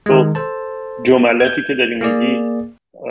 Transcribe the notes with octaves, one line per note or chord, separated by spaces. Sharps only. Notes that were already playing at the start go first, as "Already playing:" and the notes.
D#3 G#3
A4 C5 A5
G6 G#6
A#3 G#4 D5